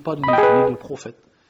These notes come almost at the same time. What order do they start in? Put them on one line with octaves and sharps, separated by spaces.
B5 D#5 G5 G#4 B4